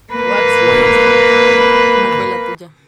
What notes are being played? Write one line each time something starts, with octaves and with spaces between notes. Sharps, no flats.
A#3 B4